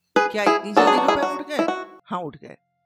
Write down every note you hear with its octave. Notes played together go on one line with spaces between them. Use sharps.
G#4 B4
E4 G#4
F#3 B3 D4 A4
G#4
F#4
E4 G#4
F#4
E4
F#4